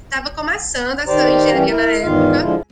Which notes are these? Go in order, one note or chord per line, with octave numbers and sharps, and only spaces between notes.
D#3 G4 C5 D5 A#5
E3 G3 C#4 G4
E4 A#4
E2 G#2 D#3 F4 F5
D3 F3 G#3 E4 F4